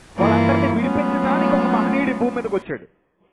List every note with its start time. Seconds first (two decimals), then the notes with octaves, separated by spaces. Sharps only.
0.18 G2 E3 A#3 E4 F4
0.78 F#3 G#3 A3 B3 C#4 F4